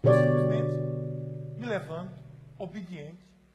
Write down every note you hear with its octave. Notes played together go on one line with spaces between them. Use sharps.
B2 D3 G4 C#5 D5